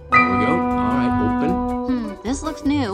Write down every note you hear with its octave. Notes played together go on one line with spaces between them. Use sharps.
B3 D#6 B6 D7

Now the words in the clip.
Here we go. All right, open. Hmm, this looks new.